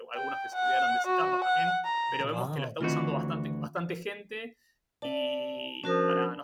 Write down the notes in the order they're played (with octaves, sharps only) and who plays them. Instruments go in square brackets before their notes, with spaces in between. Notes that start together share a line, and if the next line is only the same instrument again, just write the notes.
[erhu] G5
F#5
F#4
F#5
A#5
[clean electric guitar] D2 E3 F#4 [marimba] D#3 C4 F4
[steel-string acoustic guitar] D5 E5 [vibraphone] A5
[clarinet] F3 [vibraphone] C#4 F#4 A#4 [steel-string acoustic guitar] D4